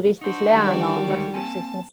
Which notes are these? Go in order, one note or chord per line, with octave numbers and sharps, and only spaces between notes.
D4 D#4 F#4 C5
D#3 G3
D2 G#3 C#5
A#3 C4 G#5 A5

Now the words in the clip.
richtig lernst Genau. und solche Geschichten. Das